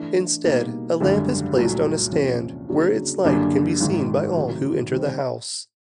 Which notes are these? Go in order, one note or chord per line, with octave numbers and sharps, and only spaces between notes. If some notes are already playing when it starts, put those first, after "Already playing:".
Already playing: E3 A3 D4
B2 G3 A#3 D#4
G#1 F#2 D3 G3
C2 A#2 F#3 A3
E2 C3 F3 A#3 C#4
C#3 F#3 A#3 D4
F#2 D3 G3 A#3 D4
G#1 G#2 D#3
C3 D#3 F#3 A3
D#3 G3 C4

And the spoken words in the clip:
Instead, a lamp is placed on a stand where its light can be seen by all who enter the house.